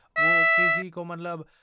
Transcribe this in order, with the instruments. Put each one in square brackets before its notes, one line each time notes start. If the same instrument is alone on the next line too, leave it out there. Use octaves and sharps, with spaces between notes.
[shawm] E5